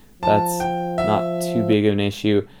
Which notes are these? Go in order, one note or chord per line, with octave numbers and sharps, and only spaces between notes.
F3 A5
G5
E5